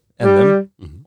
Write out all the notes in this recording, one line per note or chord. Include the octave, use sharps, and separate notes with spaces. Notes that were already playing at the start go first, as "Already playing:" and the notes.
G3